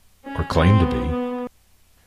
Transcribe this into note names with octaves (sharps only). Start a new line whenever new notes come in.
C#4
C4
B3
B3